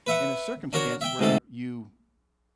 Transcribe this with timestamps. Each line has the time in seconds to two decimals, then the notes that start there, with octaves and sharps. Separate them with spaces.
0.07 B4 E5 F#5
0.73 D4 F#4 A#4 C#5
1.01 E5 G5
1.19 D2 G#2 C3 A4 A5